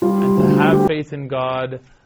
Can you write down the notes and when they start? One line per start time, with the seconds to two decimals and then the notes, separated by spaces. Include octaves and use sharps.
0.02 G3 F4
0.37 D2
0.72 G4